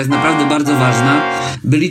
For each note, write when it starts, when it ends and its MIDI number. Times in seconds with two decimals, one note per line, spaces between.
0.11 0.55 56
0.11 0.55 58
0.11 0.55 62
0.11 0.55 66
0.11 0.55 79
0.11 0.55 84
0.67 1.50 58
0.67 1.50 61
0.67 1.50 66
0.67 1.50 72
0.67 1.50 77
0.67 1.50 79